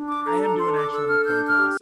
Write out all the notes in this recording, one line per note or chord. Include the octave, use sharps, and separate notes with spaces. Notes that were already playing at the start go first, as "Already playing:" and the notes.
Already playing: D4
D6
A4 A#5
A#5
D4 C6
D6
A4 E6
F6
D4 G6
F6
G4